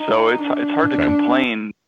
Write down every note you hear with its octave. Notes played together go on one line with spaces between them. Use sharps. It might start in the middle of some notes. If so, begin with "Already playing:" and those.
Already playing: D#4
D4